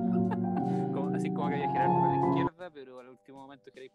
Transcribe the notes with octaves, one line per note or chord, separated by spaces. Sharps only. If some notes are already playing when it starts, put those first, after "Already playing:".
Already playing: A#2 F#3 F5
A#2 F#3
G5
C3 D#3 F#3 F#5
C3 D#3 F#3
C#3 F3 G#5
G#5
G#5
C#3 F3 A5
A5
A5
C#3 F3 B5